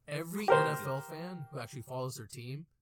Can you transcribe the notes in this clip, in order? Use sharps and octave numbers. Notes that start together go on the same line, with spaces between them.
G4 A#4 C5